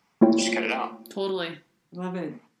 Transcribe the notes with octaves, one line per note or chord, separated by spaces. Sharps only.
A3 A#3 E4 F4 C#5 G5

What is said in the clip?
just cut it out. Totally. Love it.